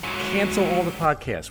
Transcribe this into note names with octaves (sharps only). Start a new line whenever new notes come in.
G#2 F#3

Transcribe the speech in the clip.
Cancel all the podcasts.